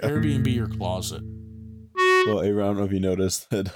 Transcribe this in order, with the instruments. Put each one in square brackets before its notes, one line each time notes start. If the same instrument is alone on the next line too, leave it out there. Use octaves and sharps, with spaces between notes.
[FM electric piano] E2 A2
[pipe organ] F#4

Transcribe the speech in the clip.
airbnb your closet Well, Aaron, I don't know if you noticed that.